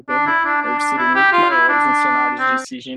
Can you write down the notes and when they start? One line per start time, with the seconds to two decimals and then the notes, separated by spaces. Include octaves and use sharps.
0.09 D4
0.27 E4
0.45 D4
0.62 D4
0.79 D4
0.98 E4
1.15 G4
1.32 F4
1.50 E4
1.69 D4
2.39 C4